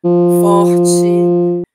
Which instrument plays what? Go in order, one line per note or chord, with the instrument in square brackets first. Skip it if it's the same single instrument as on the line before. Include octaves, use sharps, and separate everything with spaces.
[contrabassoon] F3